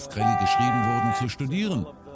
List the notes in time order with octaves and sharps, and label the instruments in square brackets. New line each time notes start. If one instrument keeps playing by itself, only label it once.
[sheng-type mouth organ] G4 [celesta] F#5 G5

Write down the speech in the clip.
Screlly geschrieben wurden, zu studieren.